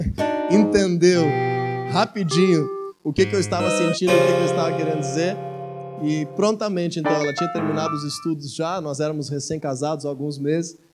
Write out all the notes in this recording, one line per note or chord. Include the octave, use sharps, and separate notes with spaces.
D4 D#4 F#4
G#2
B2 F3 G4
G4
G#2
G3 D#4 B4 C5 D#5 E6
G2 C#3 F3 C#4 F4
D4 D#4 A4 D5 G5 B5
A6 C#7
F5 E6
A2 G#3
D6 E6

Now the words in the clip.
entendeu rapidinho o que, que eu estava sentindo, o que, que eu estava querendo dizer. E prontamente, então, ela tinha terminado os estudos já, nós éramos recém-casados há alguns meses.